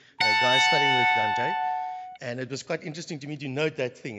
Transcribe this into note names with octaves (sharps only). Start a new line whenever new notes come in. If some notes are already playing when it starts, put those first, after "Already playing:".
F#5 A5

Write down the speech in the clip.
uh, guys studying with Dante, and it was quite interesting to me to note that thing.